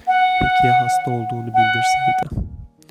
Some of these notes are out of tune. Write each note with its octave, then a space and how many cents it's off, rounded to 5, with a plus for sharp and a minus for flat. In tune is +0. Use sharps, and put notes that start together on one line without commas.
F#5 -5
F#5 +10